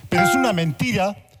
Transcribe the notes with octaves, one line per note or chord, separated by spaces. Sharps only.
F4 F5 G5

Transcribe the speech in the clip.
Pero es una mentira